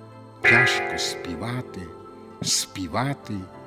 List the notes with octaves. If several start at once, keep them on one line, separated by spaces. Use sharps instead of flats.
F4 G4 G#4 B4 C#5 F#5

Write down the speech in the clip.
тяжко співати, співати